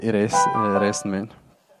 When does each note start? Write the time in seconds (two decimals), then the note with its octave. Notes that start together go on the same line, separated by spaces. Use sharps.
0.33 B4 G5 B5
0.54 B5 D6
0.75 C5 D5 F#5